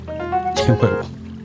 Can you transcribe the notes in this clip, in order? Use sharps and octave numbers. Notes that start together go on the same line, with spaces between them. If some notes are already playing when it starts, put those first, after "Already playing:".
D#4
F4
F#4 F#5
F#5
G#4 C#5
C5
A#4 C5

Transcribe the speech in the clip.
因为我。